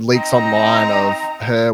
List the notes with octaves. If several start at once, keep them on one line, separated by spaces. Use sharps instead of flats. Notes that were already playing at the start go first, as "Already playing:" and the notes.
C4 D#4 D#5 A#5